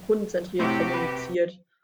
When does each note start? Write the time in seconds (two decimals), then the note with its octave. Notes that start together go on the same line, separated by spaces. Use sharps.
0.59 A2 C3 E4 F#4 G4 C5
0.94 B4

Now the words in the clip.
kundenzentriert kommuniziert